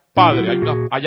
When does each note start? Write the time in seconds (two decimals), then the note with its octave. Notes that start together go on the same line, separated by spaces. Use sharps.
0.17 A#2 D4 E4
0.32 E4 F#4
0.39 F#3
0.47 F4 G4
0.62 A#2 F#4 G#4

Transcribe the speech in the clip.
Padre. Hay, una, hay